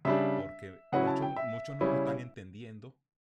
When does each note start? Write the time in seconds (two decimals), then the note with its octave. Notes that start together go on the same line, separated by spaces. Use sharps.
0.05 C#3 G3 D4 E5
0.92 C#3 F#3 C#4 E4 F#5
1.07 A5
1.22 G5
1.36 E5
1.81 C#3 G3 C#4 E4